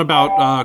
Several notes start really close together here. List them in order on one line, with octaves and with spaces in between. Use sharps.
B5 G5 D5